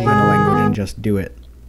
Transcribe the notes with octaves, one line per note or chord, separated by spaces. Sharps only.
C3 G#4
D#3
D#3
G4
B3 G#4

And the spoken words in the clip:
to learn a language and just do it.